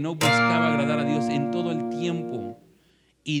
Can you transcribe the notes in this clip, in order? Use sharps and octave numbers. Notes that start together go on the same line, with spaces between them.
A#2 A#3 F5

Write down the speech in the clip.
no buscaba agradar a Dios en todo el tiempo. Y